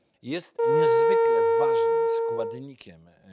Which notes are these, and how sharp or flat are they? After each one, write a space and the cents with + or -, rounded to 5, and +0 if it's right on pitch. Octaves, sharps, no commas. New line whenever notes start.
A#4 -25